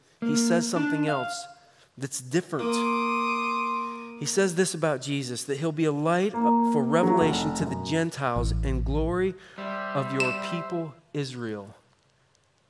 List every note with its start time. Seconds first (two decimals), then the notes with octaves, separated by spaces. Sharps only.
0.22 A#3
0.76 D4
1.08 F5
2.59 A#3 C6 D6 D#6
6.34 A#3
7.03 F#3
7.21 F1
7.59 F#2
8.36 A1
9.58 G3 C5 E5
10.20 E7